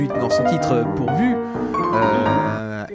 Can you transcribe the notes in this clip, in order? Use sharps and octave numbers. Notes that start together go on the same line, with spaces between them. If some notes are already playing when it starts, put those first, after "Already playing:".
Already playing: G3
D5
G2 D#5
D#5
B3
F5
D#3
G2
A#3 F#5
A#3
B1
C#6
F3
C6
B5
G2 A#5
G#1 A#5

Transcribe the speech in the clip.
dans son titre Pourvu. Mhm.